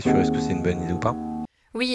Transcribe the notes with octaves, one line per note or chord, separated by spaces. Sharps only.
D#2 C4 G#4 D#5 F#5